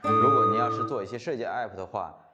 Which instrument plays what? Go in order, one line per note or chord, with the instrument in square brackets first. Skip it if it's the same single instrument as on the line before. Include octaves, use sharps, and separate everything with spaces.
[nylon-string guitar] A2 D4 [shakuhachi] D#6